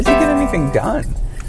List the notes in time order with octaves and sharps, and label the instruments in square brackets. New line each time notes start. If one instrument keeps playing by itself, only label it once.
[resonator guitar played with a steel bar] G3 B3 C4 G4 E5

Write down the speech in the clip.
did you get anything done?"